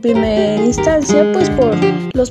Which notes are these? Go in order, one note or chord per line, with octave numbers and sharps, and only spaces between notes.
C5
D#2 G4 A#4
G4
D#3
F4 G#4
D#2 G4 A#4
G#3 F4 G#4
D3 G4
F4
F3
G4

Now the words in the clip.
primera instancia pues por los